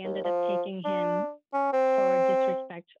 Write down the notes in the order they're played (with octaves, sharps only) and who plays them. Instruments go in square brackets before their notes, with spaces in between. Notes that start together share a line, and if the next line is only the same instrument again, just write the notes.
[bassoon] D#2
F3
D4
C#4
C4